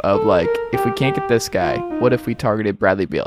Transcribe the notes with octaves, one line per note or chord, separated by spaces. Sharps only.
A4
A#4
G4
G4
F4
D#4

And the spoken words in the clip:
Of like, if we can't get this guy, what if we targeted Bradley Beal?